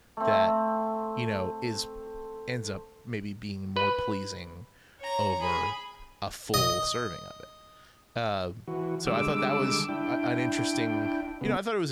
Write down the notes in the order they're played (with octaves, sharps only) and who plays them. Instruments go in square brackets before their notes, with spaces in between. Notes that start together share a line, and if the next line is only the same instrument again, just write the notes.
[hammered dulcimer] A3 C4
[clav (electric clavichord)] B4
[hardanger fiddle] C#5 A#5
G#4 B5
[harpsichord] D#5
[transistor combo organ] E3 F#4
D3 G3 G#3 D6 E6
D4 E4 G5
C#3 B3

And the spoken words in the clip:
that you know is ends up maybe being more pleasing over a full serving of it. Um, so I thought that was a, an interesting, you know, I thought it was